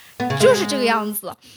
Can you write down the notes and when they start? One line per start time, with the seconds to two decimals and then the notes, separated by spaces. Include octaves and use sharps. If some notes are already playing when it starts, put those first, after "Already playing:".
0.20 B3
0.30 C#3
0.40 G#3